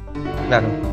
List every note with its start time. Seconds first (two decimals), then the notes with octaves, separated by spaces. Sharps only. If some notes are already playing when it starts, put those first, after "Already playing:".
0.15 D3
0.25 F#4
0.37 G1 F4
0.59 D#3 E4